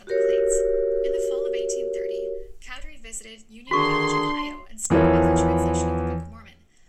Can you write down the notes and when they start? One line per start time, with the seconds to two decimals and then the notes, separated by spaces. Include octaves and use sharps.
0.07 F#4 G4 A#4 C#5
3.71 D3 D#3 D4 F#4 G#4 C6 C#6
4.90 E2 E3 F3 A#4 C#5